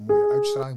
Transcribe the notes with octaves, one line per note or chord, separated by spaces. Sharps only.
G#4